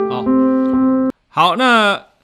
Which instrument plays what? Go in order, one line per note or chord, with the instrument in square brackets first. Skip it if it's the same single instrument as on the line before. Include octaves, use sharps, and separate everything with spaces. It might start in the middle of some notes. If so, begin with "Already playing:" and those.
Already playing: [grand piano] A3 G4
C4
C4